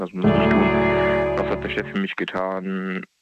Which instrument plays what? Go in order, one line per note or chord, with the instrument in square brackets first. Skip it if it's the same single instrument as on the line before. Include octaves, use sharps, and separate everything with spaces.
[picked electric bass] C#2 [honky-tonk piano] A2 [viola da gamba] F#3 G#4 D5